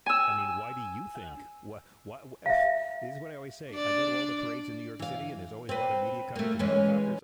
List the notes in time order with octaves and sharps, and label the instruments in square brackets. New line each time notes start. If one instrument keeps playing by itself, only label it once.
[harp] G#5 E6
[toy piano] E5 F5
[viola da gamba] D4 D5
[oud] E3 F5
C4 B4
A3 A#3
E3 G#3 C#4